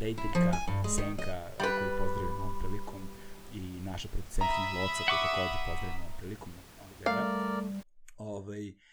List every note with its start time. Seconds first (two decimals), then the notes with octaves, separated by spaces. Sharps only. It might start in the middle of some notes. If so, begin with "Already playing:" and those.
0.18 E4
0.35 F3
0.53 G#5
0.68 G2
0.84 G#3
0.98 D#3
1.18 D#5
1.60 G3 B4
4.41 E5 A#5 B5 D#6
5.08 F#5 C#6 D6
7.06 G3 A3 A#4 D5 F5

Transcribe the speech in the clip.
rediteljka Senka, koju pozdravljam ovom prilikom, i naša producentkinja Loca, koju takođe pozdravljam ovom prilikom, Olivera, ovaj,